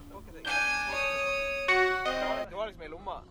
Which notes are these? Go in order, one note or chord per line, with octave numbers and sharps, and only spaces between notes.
D4 G#5 G6
C#5 D#6
F#4 F#5
C4 D#5